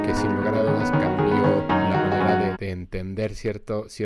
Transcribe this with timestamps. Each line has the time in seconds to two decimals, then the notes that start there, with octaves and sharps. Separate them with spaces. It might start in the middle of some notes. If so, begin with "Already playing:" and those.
Already playing: G#2 D#4 F#4
0.08 B3
0.16 G#2
0.25 B3
0.42 G#2 B3
0.55 C#4
0.67 D#3 B3
0.80 B3
0.92 D#3 C#4
1.06 F#4
1.18 D#3 G#4
1.31 B3
1.44 D#3 C#4
1.69 F#2 D#4
1.94 D#3 F#4
2.12 F#4
2.20 F#2
2.28 F#4